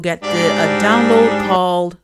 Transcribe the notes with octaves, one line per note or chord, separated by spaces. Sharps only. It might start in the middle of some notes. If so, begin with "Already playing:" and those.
G#2 G3 D4 D5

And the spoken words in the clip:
get the, a download called